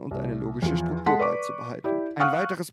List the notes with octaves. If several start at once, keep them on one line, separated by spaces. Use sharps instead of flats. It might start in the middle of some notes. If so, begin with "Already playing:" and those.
C2
E2 F3
G#3 A4 F#5 A5 C6 B6
B4 D5 C#6 D6
E4 G4 D5
F5 F#5 C#6 D#6 F6 F#6